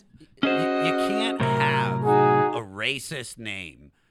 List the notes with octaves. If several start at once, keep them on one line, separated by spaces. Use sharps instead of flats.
C#4 F#4 G#4 C5 D#5
A2 C3 F#3 A#4
D#4 F#4 G#4